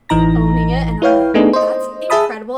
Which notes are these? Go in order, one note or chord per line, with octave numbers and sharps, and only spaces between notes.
A1 E3 D#4 A#5 A#6
E4 B4 C#5 F5 G5
A3 B3 D4 D#4 G#4
C5 D#5
G#4 E5 A5 B5 D#6